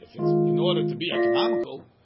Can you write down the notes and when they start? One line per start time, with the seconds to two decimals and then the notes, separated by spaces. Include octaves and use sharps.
0.18 D#3 G#3 F4
1.11 A3 F4 D5 A#6 B6